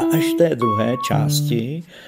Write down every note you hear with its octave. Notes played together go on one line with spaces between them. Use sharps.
E4
C#6
D3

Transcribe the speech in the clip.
až té druhé části